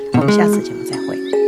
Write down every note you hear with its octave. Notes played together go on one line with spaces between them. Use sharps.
B2
C#3
G#3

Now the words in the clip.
我们下次节目再会。